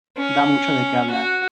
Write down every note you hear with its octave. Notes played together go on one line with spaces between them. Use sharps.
C#4
F#4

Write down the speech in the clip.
da mucho de qué hablar